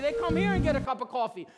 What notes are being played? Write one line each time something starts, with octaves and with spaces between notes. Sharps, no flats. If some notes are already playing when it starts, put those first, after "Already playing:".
A#4
F#3
A#1 C#4 D#4